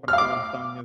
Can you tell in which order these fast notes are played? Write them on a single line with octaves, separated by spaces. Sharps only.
F6 F5 D6